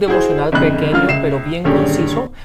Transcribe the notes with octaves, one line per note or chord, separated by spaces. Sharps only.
E4 F#4 G#4 C5
G1 F2 C#3 D#4 B5 F#6
F#2 D3 F4 F5 F6
C#2 E5 C7 E7
D#1 G2 D3 C#4 G4 G#4